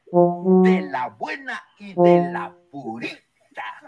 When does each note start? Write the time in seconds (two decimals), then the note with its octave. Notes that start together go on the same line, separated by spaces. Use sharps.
0.14 F3
0.45 F#3
1.98 F3